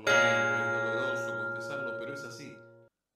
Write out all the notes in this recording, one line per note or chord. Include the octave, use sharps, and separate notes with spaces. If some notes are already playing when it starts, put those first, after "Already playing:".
A#2 G#3 C#5 F6